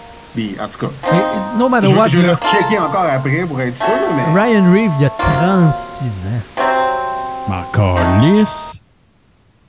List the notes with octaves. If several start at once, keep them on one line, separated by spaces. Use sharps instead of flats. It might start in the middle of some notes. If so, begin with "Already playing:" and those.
Already playing: A#3
F3 C4 D#4
A#3 F4 A4
A3 C#4 F#4 A4
C3 F#3 A#3 F4
C3 F#3 C4
D#3 A3 D#4